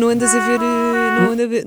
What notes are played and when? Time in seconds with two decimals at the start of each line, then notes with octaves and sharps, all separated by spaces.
0.21 F#4
0.57 E4
0.93 F#4